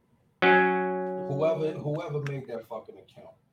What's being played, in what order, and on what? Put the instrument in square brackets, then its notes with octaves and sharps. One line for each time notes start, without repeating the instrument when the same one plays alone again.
[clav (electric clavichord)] F#3 C#4